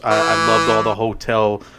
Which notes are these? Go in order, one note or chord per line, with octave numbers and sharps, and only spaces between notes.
E3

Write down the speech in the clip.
I, I loved all the hotel